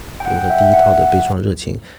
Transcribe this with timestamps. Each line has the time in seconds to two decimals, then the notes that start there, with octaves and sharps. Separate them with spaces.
0.20 G5
0.25 F#5
0.50 E5
0.74 F#5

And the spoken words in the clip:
比如说第一套的悲怆热情，